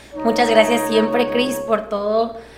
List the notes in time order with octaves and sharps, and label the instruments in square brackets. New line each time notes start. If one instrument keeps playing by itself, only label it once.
[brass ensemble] C#2 C#5 [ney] D#4